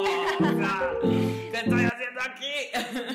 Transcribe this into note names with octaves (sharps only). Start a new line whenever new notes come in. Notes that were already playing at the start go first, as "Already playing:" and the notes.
Already playing: G4
E3 G3 A#3
C5
A#4
A2 F3 C4 A4
A2 F3 C4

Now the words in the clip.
O sea, ¿qué estoy haciendo aquí?